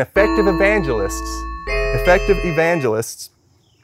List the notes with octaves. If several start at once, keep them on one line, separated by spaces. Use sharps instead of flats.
A1 E4 A4 A#5 C#6 A6
E1 G#4 C5 E5 A#6 C7 D#7
C7 E7 G7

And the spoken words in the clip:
effective evangelists, effective evangelists,